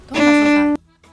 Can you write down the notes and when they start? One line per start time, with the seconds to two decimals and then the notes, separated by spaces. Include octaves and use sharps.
0.15 D4